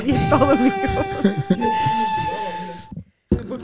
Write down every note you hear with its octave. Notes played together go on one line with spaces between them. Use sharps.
G4
A5